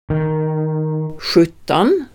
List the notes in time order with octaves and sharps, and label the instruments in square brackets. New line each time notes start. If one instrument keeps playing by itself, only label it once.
[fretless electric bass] D#3